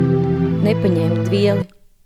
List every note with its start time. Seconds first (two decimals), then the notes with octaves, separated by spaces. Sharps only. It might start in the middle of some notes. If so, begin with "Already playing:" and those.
Already playing: F2 C3 E3 G4
0.46 A2 E3 B4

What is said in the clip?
Nepaņēmu dvieli,